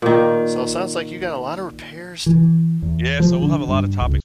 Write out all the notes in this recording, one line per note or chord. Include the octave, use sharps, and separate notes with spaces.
A#2 D#3
E3
E2
F3
D3
G2
C#2